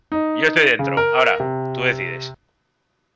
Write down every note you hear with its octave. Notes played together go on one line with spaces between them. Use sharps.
D#4
C#3
A#4
C3